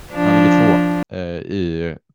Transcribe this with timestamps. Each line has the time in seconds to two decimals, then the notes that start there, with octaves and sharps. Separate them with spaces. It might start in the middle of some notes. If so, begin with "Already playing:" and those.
0.13 F3 D4